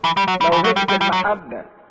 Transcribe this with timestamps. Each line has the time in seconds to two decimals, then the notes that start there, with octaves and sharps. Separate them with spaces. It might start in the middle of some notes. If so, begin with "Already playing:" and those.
0.04 E3
0.17 G3
0.28 F#3
0.41 G3
0.53 E3
0.64 F#3
0.76 G3
0.89 G3
1.01 G3
1.13 F#3